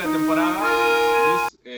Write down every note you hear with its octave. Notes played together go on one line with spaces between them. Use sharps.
D#4
F4 A#4 G#5